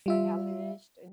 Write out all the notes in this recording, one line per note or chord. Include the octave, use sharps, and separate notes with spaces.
G3 F4 E5